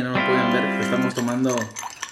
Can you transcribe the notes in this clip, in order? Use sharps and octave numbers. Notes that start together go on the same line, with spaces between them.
G3 C4 E4 F4